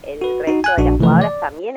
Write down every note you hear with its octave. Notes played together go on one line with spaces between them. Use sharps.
F#4 B4
D#4 F#4
G#5 F#6
A#1 D4 F#4
C3 E3 F3 A3 B4
D5